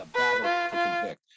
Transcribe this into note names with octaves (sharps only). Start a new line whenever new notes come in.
B4
F4
F4